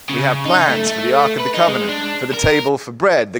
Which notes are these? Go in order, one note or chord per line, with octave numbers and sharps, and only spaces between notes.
C#3
D#4
A3
A3
B4
D#4
G#3
D4
A#4